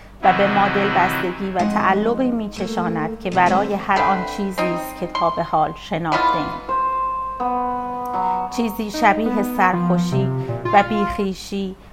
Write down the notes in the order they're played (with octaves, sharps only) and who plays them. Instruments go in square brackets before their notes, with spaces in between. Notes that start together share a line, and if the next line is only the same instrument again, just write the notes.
[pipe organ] C3 D#3 E3 F#3 E4
[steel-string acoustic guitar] F2 G#3 D#4 G#4 D#5 F#5
A3 A#3
F2 C3 E3
D3 G#3 B3 C4 B4 C5
[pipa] D3 A3 C4 B4
C4 D#4
C6
E3 B3 D#4 F4
[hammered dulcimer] C5
B3
F#3
[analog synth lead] D#4
B3
F3
C3
A#2
F4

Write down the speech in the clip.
و به ما بستگی و تعلقی می چشاند که برای هر آن چیزی است که تا به حال شناخته ایم. چیزی شبیه سرخوشی و بیخیشی